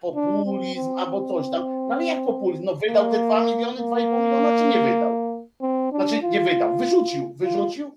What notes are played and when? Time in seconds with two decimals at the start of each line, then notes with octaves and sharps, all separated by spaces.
0.15 D4
0.45 C4
0.76 C4
1.06 C4
2.88 A#3
3.79 A#3
5.61 C4
5.92 D4
6.22 F4
7.43 F4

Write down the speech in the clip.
populizm, albo coś tam. No ale jak populizm? No wydał te 2 miliony, 2,5 miliona, czy nie wydał? Znaczy nie wydał, wyrzucił, wyrzucił,